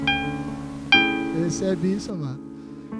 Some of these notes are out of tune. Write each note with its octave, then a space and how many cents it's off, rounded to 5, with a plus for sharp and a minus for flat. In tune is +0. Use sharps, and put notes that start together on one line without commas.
G5 +35
G5 +20